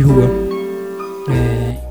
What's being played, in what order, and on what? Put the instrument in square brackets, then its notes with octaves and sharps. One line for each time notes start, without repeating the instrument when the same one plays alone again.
[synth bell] F#3 A3 C4 E4 A4 [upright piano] G3
[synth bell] B3 E4 A4